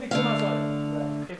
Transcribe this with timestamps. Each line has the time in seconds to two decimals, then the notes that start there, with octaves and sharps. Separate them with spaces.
0.11 D3 A3 F5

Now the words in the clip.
be tumas oil. Right. If,